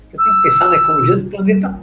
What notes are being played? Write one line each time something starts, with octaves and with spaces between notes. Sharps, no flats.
E6